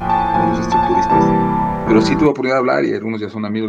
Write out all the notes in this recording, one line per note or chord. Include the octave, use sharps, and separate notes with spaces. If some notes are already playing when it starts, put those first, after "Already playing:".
Already playing: A2 F3 A#3 G5 G#5
A5
A2 F3 A#3 G#5
A5
G#5
A5
C3 E3 G3 A#3 A5
A2 E3 G3